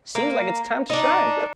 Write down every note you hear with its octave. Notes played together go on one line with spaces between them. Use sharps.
A#3
D4 D#4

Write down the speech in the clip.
Seems like it's time to shine.